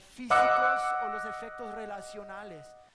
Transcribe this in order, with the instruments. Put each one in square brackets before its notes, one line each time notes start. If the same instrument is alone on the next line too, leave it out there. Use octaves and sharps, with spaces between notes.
[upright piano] D#5 F#5 D6 E6 F#6 C#7